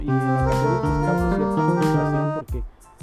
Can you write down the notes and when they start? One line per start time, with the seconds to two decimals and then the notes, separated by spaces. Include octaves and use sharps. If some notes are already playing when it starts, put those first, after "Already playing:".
0.08 C3 G4
0.27 C4
0.46 A#4
0.64 A3
0.82 D3 A#4
1.01 F4
1.07 F3
1.19 A#3
1.32 G3
1.38 A#3
1.57 D#3 A#4
1.68 F3
1.76 D#3 G4
1.94 D3 D#4
2.12 D#4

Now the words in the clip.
Y en ocasiones pues causa cierta frustración porque